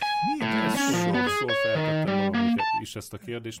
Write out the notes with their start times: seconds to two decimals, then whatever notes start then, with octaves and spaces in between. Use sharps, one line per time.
0.02 G#5
0.42 A2
0.76 C#4
0.93 F3
1.14 B3
1.27 G#4
1.49 C#5
1.75 D#3
2.07 G3
2.34 A#3
2.60 A5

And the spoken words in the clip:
Mi, von, ezt mi vonz sokszor ebben? feltettem magam is ezt a kérdést.